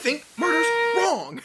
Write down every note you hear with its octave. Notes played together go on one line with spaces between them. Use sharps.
A#4